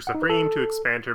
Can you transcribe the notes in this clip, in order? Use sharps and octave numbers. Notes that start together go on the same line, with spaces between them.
F#5
D#4
B4
A4